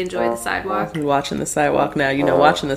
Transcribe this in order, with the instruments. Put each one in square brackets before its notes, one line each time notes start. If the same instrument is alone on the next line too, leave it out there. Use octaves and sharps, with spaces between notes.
[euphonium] A#2
G#2
G#2
F2